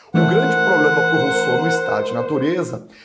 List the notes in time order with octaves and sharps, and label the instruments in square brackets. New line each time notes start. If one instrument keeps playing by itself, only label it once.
[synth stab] E3 A3 [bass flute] A#4 [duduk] C5 [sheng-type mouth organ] F#5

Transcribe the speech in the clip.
O grande problema para o Rousseau no estado de natureza